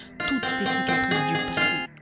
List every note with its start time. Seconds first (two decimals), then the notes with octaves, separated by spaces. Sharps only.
0.20 F4
0.43 C4
0.66 C4
0.88 C4
1.11 G#4
1.35 G#4
1.57 F4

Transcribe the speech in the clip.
toutes tes cicatrices du passé,